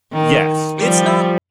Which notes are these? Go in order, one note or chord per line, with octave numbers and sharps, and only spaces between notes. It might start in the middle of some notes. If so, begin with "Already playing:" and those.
D#3
F3 G3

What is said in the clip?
Yes. it's not